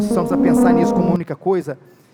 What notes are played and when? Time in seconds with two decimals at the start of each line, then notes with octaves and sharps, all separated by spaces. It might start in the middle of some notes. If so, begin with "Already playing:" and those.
Already playing: G#3
0.11 A#3
0.31 C#4
0.40 B3
0.48 A#3
0.57 B3
0.70 A#3
0.83 G#3
0.97 F#3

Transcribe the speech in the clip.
se não precisa pensar nisso como a única coisa,